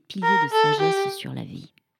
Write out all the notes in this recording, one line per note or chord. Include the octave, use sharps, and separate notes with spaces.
A#4
A4
G4